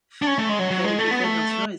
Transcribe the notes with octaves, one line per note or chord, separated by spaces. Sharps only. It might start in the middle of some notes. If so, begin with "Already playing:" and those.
D4
C#4
A3
G#3
F#3
F#3
G#3
A3
B3
A3